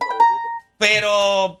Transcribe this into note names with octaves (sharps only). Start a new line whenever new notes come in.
B5
G5
A#5